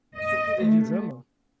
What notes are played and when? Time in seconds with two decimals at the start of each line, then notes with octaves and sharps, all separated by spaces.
0.16 D#5
0.63 A3